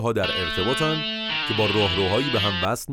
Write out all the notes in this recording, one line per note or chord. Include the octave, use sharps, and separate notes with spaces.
A3
D#3
D3
C#3
D#3
E3
F3